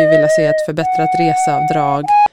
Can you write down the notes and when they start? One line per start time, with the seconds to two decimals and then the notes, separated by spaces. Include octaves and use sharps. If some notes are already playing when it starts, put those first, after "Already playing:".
Already playing: D#5
0.82 F#5
2.03 F#5
2.07 G#5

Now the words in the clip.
ju velat se ett förbättrat reseavdrag